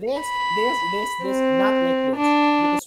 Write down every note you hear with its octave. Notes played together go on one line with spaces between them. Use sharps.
B5
C4
D4